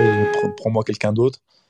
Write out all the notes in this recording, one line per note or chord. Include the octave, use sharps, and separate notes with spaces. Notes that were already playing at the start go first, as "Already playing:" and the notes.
Already playing: G#4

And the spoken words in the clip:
Euh, prends-moi quelqu'un d'autre.